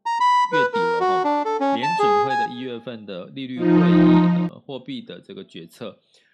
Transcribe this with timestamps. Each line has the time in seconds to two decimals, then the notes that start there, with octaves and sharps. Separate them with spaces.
0.06 A#5
0.20 B5
0.52 B4
0.73 A#4
1.00 F#4
1.24 D4
1.45 A4
1.60 C#4
1.83 A5
1.99 G#4
2.30 G#5
3.55 F3 D#4